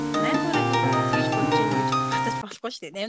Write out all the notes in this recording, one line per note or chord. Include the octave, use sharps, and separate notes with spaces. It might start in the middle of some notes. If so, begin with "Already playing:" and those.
Already playing: D3 A#3
D#3 D#5
D3 A5
A#2 G4
A#4
C3
D#5
D#3 A5
G4
D3
A#4
C3 A#5
D#6
A#4